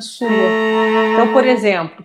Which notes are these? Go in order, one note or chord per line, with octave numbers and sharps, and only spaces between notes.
A3 A#5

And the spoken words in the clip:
sua. Então, por exemplo,